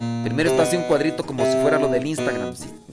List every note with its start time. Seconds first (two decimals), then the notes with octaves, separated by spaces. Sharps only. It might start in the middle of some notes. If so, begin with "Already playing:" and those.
Already playing: A#2
0.46 C3
0.58 B2
1.38 C3
2.18 B2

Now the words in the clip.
Primero está así un cuadrito como si fuera lo del Instagram, un